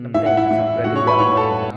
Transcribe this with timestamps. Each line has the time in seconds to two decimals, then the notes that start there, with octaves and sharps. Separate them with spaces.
0.14 A2 E3 E5
0.26 F#5
0.37 E4 E5
0.50 A2 E3
0.84 A2 E3 F#4 F#5
0.96 C#5 C#6
1.07 B4 B5
1.19 A2 E3 C#5 C#6
1.37 A4 A5